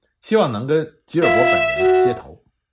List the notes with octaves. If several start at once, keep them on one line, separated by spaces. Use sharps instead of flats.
F4 E5
F#4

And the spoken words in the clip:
希望能跟吉尔伯本人接头。